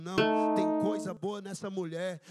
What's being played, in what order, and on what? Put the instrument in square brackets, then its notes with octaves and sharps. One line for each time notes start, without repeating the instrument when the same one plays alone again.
[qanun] A3 [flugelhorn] D#4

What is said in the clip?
Não, tem coisa boa nessa mulher.